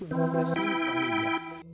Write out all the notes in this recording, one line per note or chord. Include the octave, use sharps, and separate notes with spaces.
E3 C4
E4 G5